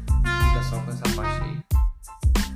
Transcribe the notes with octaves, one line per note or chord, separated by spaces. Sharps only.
C3
A#3 F4
C3
C3
F3
A#3
F4
C3 D#4
D#3